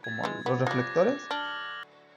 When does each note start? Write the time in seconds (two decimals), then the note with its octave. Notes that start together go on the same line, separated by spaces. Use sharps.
0.04 G#6 A6
0.24 E3 G#3
0.46 B3
0.67 F3 G3 D6 F#6 A#6
1.31 D4 F6 F#7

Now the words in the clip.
Como los reflectores,